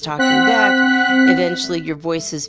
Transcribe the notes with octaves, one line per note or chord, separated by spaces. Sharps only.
C4 F#5 F#6 B6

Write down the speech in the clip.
talking back, eventually your voices